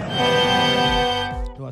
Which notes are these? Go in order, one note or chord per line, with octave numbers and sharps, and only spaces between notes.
B3 G4 C5 F#5 A5 G6